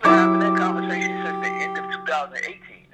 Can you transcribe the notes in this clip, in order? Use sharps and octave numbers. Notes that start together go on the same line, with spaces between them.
F#3 E4 G4 D6 E6